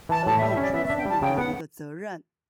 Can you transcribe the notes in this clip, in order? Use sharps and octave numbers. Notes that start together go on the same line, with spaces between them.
E3 A5
A2 A5
E5
G3
E5
C#4 D5
B3 E5
E5
D4
G5
G3 A5
C#3 G5
B3 F#5